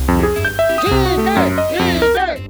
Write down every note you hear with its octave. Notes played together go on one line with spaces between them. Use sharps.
F2
G#4
G6
E5
D#6
C3
F#4
A3
F#2
D#5
F2
A#4